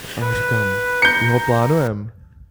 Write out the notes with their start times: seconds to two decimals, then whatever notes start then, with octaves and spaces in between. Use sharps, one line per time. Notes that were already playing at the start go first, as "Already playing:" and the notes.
0.22 B4
1.02 A#5 G6 C#7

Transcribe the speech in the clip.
A já říkám, jo, plánujem.